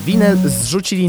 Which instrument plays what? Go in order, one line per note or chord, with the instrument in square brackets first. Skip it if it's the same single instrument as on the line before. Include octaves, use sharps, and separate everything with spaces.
[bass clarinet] F#3